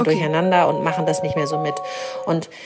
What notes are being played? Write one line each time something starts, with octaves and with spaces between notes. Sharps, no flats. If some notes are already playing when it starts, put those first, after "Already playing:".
A#5
C#5
C#5
A#5
C#5
F#5
C#5
C#5
C#6
F#5
C#6
C5
C5
C5